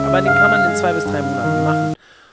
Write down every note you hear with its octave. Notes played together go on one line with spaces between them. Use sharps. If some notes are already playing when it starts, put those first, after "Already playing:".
Already playing: C#2 C#3 E5
G2 F5
G#3
G2 F5
D#3